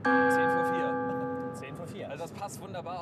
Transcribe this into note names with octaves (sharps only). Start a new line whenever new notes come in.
C4 B4 G#5 D6 G6 G#6